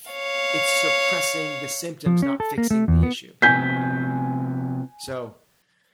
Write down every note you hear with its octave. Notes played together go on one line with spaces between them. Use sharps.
C#5 F5
F3
C#4
A4
A#3
A3
E2
B3
C3 F3 B3 G#5 G6 B6